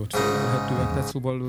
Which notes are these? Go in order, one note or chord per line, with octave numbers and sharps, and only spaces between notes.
G#2 C#3 D#4